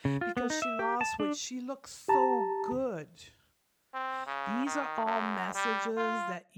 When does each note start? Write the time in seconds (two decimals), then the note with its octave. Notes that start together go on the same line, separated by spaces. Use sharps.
0.05 C#3
0.21 F4
0.37 B3
0.50 D#4
0.62 E5
0.79 G4
1.01 A5
1.20 D4
2.08 G4 A5 A#5
3.94 C4
4.27 C#3
4.67 D#3
5.05 F#2
5.55 G3
5.97 F4